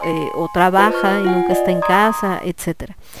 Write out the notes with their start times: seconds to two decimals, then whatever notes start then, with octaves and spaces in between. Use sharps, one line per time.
0.01 G#5 C6 C#7
0.78 F4 B4 C5 D#5 A5
0.94 C#6 F6
1.25 F4 F#5 G#5
1.51 D5 D#5
1.82 A#5 C6 D6 D#6 G#6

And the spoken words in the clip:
eh, o trabaja y nunca está en casa, etcétera.